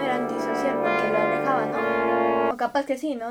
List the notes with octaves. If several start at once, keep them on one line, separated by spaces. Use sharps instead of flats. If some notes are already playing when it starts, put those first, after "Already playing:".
Already playing: D2 D3 G3 A#3 E4
E4
F4
F4
A#2 A3 C#4 F4
F4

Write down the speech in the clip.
Era antisocial porque lo alejaba, ¿no? O capaz que sí, ¿no?